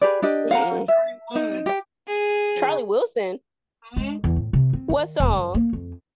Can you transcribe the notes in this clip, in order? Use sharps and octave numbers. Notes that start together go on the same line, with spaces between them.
G4 G#4 B4 D5
D4 G4 D#5
F5 F#5 G#5 A#5
E5
D#4
G4 G5
G#4
G#3
E2
A2
C3
C4
D#3
E1
F#2
A#3
F2